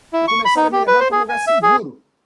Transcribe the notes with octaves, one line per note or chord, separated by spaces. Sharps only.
E4
C#6
B5
D#4
G4
B4
C5
G#4
G#5
E5
G#4